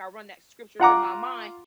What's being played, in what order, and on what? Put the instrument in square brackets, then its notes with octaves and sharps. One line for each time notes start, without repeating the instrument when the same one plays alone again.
[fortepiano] F4 F#5 A#5 D6